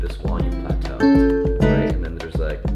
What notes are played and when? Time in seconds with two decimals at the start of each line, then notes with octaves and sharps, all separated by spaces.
1.00 C#4 A4 G6
1.62 C#3 G#3 A3 D#4 B4